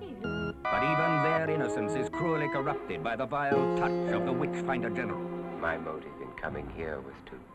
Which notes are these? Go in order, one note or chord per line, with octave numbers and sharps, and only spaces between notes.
E2 G#3 F6
D#5 F#5 B5 D6
D#4 G#4
E4 B5
F3 G#4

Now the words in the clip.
He is. But even their innocence is cruelly corrupted by the vile touch of the Witchfinder General. My motive in coming here was to